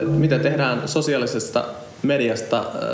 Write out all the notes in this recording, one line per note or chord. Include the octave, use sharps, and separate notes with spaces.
D3 E4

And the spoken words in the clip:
miten tehdään sosiaalisesta mediasta äh,